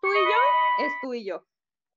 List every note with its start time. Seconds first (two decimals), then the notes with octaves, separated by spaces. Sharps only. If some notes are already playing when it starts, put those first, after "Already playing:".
0.05 C#6
0.15 D#5
0.25 B5